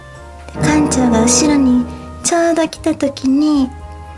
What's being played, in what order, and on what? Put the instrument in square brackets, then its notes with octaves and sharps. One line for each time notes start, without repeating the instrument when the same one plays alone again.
[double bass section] E2 D3 D#3 F#3 B3